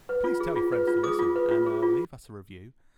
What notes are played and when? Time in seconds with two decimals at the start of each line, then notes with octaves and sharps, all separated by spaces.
0.09 B4
0.24 F4
0.40 G#4
0.56 F4
0.72 B4
0.87 F4
1.03 G#4 D#6
1.19 F4
1.36 B4
1.51 F4
1.66 G#4
1.83 F4